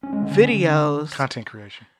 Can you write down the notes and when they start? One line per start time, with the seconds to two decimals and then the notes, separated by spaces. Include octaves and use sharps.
0.03 C#4
0.13 G#3
0.22 D3
0.31 C#4
0.41 D3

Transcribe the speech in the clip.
videos Content creation.